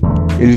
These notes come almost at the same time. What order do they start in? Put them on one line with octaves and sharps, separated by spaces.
E2 A3 D3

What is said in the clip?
eles